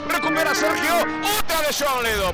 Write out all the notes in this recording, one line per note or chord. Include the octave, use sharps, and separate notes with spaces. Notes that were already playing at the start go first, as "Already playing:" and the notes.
Already playing: D4
D5
D#3
G4
G4
F4 G#4
D4
A#3
D#4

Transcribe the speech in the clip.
Recupera Sergio. Otra de Joan Ledo.